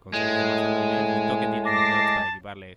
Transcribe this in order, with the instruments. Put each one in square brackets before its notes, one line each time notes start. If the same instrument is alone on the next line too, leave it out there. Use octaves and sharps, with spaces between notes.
[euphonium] A2 [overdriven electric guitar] G#3
[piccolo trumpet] A5 [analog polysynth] D6 A#6 C7